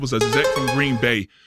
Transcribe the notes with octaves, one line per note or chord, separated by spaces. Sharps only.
G#4
A4
C5
C#6
G#5